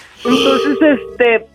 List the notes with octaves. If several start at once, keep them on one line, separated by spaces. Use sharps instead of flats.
G#4
A4
A#4
G4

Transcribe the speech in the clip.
Entonces, este,